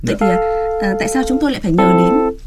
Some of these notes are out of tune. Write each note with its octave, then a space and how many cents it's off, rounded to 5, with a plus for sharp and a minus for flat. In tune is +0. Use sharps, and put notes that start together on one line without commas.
A4 +0 F5 +0
C4 +0 E4 +20 A4 +0